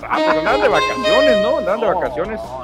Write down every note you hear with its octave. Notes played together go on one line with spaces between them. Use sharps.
D#4
G#4
C5
D#5